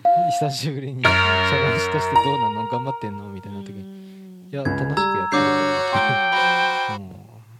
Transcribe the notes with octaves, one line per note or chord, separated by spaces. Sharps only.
F5
F#2 A#4 F6 D7
A#5
C#2 C#3 G#6
G3 A#5 E6 G#6
G2 D3 F#4 C#5 D6 G6 C7
G5 A#5 C6
F#4 C5 B5